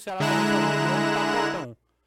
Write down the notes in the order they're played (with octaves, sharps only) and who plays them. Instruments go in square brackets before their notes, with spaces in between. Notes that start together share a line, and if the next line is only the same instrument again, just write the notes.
[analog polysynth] D3 G#3 E4 A#5 F#6 E7